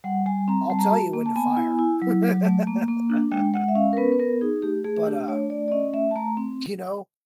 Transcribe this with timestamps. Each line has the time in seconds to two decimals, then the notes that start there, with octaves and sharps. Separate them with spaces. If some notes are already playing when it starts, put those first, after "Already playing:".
0.04 G3 F#5
0.26 G3 G#5
0.48 C4 A#5
0.70 G3 A5
0.79 A#5
0.86 A5
0.91 F#4
1.13 A#3
1.26 A5
1.36 B3 G#5
1.57 E4
1.79 E4
2.02 F#3
2.23 F#3
2.45 A3
2.67 A#3
2.88 A#3
3.10 D4
3.32 G#3 G5
3.54 G#3 F#5
3.68 E5
3.75 C#4 F5
3.93 A#4
3.97 B3 B4
4.12 B4
4.19 B3 A#4
4.41 D#4 G#4
4.62 A3 G4
4.84 A3 G#4
5.06 D4 G4
5.28 A3 C#5
5.50 A3 D5
5.68 D5
5.71 C#4 D#5
5.93 A3 E5
6.11 A5
6.16 A3 A#5
6.37 C4